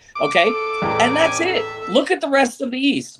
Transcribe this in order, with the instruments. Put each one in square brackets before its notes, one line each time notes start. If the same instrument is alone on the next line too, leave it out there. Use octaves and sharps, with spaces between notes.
[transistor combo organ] D6
[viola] A4
[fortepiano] A1 E2
[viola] C#4 G#5
A4 E5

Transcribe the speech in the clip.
Okay. And that's it. Look at the rest of the East.